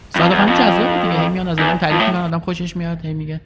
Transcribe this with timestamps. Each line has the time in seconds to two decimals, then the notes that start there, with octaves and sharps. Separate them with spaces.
0.16 F2
0.32 E2
0.47 F2
1.59 E2
1.91 F2
2.00 A2